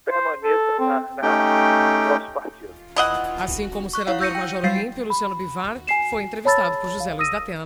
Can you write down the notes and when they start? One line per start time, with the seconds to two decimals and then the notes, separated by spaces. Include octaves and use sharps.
0.10 C5
0.44 A4
0.79 C4
1.22 A3 C#4 D#4 G4 G5
2.96 E3 D#5 F#5
3.93 C#6 F#6
4.07 E4 C#5 F5 F#5
4.20 E6 G6 A#6 C#7 D#7
4.35 G5
4.63 F#3 G3 F5 G6 A6 C7
5.10 B5
5.87 G#5 C7 E7
6.45 C#5 A5 B5 E6 A6
7.00 F5
7.19 D#6 E6 A#6 D#7